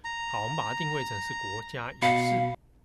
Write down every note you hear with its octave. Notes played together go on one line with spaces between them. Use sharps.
A#5
B2 F5 B5 C#7